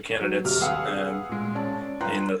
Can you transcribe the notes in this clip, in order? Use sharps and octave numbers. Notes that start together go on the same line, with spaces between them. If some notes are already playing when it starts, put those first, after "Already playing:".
F#3
D#1 C3 G4 F6
G#4 B4 F5 F#5 E6
A#2 G#3
C#4 D5 A5
F4 B4 G5 A#5 C6 F#6